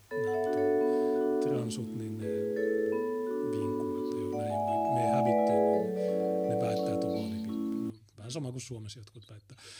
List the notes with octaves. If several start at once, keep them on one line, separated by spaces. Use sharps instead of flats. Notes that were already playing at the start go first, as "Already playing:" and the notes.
B3 A4 C#5
F#5
C#5 E5
D4 F#4
A4 C#5
B3
D4 F#4
A3
E4
A3 G#4 B4
E4 A4 C#5
B3
D4 F#4
B3
D4 F#4
A3 D5 F#5
E5 G#5
E4 E5 G#5
E5 G#5
A3 D5 F#5
B4 D5
E4
G#4 B4
F#3 A4 C#5
B4 D5
C#4 E4
D5 F#5
F#3 D5 F#5
C#4 E4
A3
C#4 E4